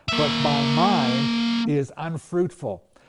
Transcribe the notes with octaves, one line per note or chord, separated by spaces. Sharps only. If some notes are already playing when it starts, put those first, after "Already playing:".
A#3 E5